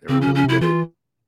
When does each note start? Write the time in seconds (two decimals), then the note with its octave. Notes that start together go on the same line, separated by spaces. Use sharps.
0.09 C#3 C4
0.21 C#4
0.27 C#3
0.35 C#4
0.44 C3 E4
0.61 E3 F4